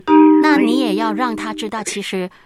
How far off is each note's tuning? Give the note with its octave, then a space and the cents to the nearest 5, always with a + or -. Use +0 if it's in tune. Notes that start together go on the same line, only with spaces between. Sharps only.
D#4 -15 G4 +0 A#5 +35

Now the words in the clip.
那你也要让他知道，其实